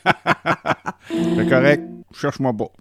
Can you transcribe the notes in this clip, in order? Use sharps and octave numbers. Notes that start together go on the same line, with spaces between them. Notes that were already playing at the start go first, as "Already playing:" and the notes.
F3 A#3 E4 F4